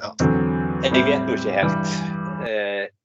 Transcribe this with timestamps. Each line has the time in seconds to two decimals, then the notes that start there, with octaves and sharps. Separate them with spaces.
0.20 E2 D3 F#3 C4
0.91 A2 G3 C4 E4
1.62 G2 E3 G3